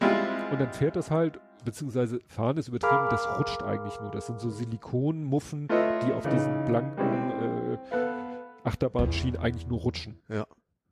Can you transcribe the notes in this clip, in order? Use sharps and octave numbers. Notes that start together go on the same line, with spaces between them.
G3 G#3 C4 E4 F4
G#4 A#4 F5 B5 D6 F6
A3 F4 B4 C#5 D#5 E5
C#3 E3 D#4
G3 G#3 C4 C#4 E4
C4
B3 A4 B4 F5
E2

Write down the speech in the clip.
Und dann fährt das halt, beziehungsweise fahren ist übertrieben, das rutscht eigentlich nur. Das sind so Silikonmuffen, die auf diesen blanken äh, Achterbahnschienen eigentlich nur rutschen Ja.